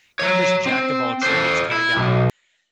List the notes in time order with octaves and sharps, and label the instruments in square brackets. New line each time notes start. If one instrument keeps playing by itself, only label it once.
[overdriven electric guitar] C#5 A#5
C4
A4 C5
E4
B1